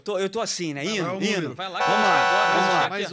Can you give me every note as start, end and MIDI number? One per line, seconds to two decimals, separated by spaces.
1.80 2.85 71
1.80 2.85 73
1.80 2.85 76
1.80 2.85 78
1.80 2.85 79
1.80 2.85 81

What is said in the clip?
tô, eu tô assim, né? Vai lá, Hino, o hino. Vai lá que eu vamos vou buscar lá, agora. Mais vamos vou lá. buscar mais